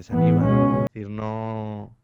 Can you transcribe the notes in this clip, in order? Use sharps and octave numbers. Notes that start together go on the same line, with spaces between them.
A1 A2 E3 B3
C#2 B2 G#3 C#4